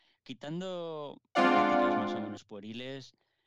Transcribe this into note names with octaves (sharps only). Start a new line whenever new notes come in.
G#3 C4 D4 F4 D5 F#5